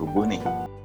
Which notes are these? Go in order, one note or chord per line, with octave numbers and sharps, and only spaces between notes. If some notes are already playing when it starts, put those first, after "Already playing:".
G5
A#2 F#5
A#2
F3 F#5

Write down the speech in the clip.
subuh nih,